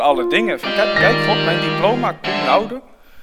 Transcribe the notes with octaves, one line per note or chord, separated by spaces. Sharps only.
F4
G3 G#3 F4 D5 D#5 G5
D#3 A6 A#6
D3 G3 C5 E5 G#5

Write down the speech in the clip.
alle dingen. Van kijk, kijk God, mijn diploma cum laude.